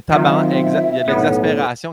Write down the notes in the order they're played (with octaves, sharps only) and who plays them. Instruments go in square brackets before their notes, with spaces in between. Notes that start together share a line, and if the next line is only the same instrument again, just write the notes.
[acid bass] D#3 [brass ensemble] F#3 C4 F4 [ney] E5
[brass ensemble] B1 A2 [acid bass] B3